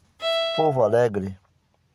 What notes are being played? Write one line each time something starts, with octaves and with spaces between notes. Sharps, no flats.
E5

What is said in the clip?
povo alegre,